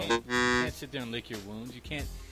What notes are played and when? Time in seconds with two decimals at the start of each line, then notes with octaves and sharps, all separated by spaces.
0.09 A#2
0.27 B2